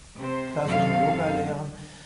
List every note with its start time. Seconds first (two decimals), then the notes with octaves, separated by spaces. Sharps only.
0.17 C3 C5
0.65 F#2 C3 D#3 A4 F5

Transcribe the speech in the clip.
klassischen Yoga-Lehren,